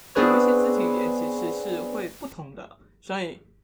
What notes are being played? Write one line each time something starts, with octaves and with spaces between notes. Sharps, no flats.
B3 C4 D4 G#4 B4 C#5